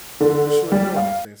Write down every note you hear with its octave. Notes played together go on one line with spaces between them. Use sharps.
D3
G3
F5